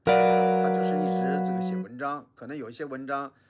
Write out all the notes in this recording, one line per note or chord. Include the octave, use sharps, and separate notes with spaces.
F#3 A#4 B4 D5 F5 F#5